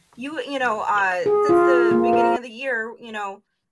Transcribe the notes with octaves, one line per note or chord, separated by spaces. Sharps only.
G#4
F4
A#3
A#4